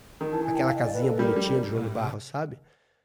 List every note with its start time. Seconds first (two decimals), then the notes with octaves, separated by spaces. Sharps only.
0.21 D#3
0.32 E3 A5
0.44 G#5
0.55 G5
0.67 F5
0.76 D#5
0.85 D5
0.94 B4
1.02 A4
1.19 G3 A#4
1.36 G3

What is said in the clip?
Aquela casinha bonitinha de João uhum. de Barro, sabe?